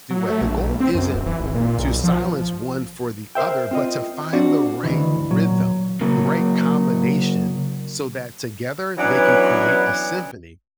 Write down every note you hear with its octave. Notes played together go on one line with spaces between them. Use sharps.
F#3
A3
A#1
B1
C4
F#2
D1
E3
G#1
A#2
B1
F3
A#4 C5 E5 G5
C4 F4 D#5
C4 D4 F#4 D5
D2 D#3 E3
A#2 F#3
C#3 F#3 A#3
E3 F#3 B3 C#4 D4